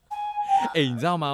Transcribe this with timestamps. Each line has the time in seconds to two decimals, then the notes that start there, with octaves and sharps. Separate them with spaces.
0.10 G#5
0.47 G5
0.57 A#5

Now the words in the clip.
哎、你知道吗？